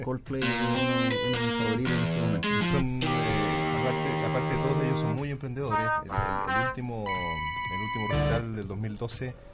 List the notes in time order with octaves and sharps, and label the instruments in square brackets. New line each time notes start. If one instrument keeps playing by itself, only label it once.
[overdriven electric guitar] A#2
C4
B4
A#3
E2
G#3
F3
D#3 G4
[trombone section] D#4
G2
C4
[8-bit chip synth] B5 B6 C#7
C2 D3 D5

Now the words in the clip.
Coldplay, yo creo que uno de, uno de mis favoritos en este momento. Y son, eh, aparte, aparte de todos ellos, son muy emprendedores. El, el- el último, el último recital del 2012